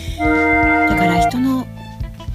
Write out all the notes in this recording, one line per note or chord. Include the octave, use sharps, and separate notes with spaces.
D#4 A#4 F5